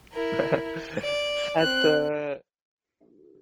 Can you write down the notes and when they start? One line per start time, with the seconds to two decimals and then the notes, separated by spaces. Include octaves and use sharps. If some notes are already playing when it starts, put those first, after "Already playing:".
0.12 E4 A#4
1.02 D5
1.59 C4 F#6